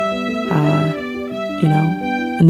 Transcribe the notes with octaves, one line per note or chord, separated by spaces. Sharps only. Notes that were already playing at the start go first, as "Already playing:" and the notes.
Already playing: G3 E5
B3
A3
G4
D4 E5
G4
B3 D5
G4
G3 E5
D4
G3 G5
D4
B3 G5
E4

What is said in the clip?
uh you know, and